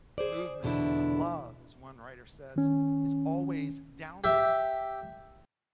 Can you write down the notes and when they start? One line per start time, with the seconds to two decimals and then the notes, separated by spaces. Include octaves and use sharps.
0.18 G#4 C5 D5
0.63 E2 B2 D3 D4 E4
2.56 D#3 C#4
4.24 G4 E5